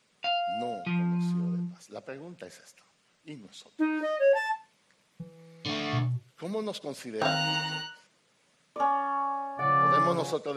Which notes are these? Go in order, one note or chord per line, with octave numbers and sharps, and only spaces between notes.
F5
F3
D#4
D#5
C#5
A5
E3
D3 A3
B2
D#3 C4 F5 A#5 F#6
C#4 D5
C#3 F3 D5 F#5